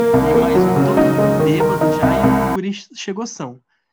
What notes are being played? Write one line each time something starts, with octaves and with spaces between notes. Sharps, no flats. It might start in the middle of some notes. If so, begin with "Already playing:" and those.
Already playing: A#3
C2
A#3
F#3
C#3
D#4
G#3
D#3
A#4
D#4
C2
C2